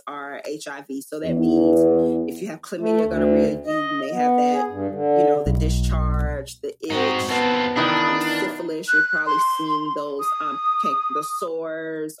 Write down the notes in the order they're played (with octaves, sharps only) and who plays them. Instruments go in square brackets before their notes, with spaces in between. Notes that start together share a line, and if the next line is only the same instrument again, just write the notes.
[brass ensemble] E2
[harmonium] A3
D2
D#5
B3
G#4
G2
D3
[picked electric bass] B1
[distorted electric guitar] G#2 D#4 [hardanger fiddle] C4 F#4
[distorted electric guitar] D#2 C4 [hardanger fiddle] B3 A5
[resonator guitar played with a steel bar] D#3 E3 B3 [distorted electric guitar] D4 [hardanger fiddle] D#4
[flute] F#6
C6
D#6